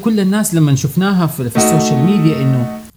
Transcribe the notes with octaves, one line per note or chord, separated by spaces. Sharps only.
A3 D#4 F#4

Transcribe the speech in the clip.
كل الناس لما شفناها في ال social media إنه